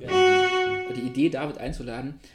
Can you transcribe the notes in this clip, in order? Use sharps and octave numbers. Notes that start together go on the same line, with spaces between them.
F#4